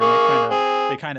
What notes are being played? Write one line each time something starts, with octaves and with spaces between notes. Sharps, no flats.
A#3 G#4 C#6
C4 G#4